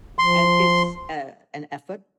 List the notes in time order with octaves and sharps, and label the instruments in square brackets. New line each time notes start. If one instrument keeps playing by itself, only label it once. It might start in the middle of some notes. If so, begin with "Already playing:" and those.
[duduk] F3 [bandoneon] C6